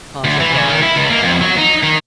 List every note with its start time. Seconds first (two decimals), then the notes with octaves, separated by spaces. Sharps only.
0.24 D2
0.40 E3
0.52 C#3
0.69 D#3
0.82 E4
0.96 C#2
1.10 A#3
1.23 F2
1.41 F#3
1.57 D#4
1.83 D#3